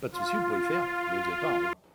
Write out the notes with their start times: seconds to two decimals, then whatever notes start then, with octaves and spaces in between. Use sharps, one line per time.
0.12 F4